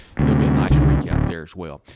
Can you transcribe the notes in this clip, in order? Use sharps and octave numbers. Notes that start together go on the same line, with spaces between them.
D2 C3
C2 D3 D#3
D1